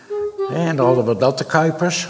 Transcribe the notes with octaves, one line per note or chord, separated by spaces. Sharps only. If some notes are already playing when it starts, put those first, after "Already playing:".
G#4
G4
F4